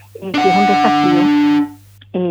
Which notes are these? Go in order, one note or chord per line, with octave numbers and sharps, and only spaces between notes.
D4 F#5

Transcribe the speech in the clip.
que es un desafío.